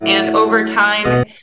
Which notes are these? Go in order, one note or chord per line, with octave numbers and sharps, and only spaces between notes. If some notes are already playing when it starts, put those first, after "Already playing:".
Already playing: A2 F#3
B2 D#5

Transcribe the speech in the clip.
And over time,